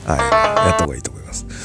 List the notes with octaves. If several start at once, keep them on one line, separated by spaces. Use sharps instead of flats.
A#3
A3
G#3
A3